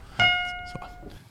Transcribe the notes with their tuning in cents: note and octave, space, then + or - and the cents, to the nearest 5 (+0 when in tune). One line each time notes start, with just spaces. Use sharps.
F5 +45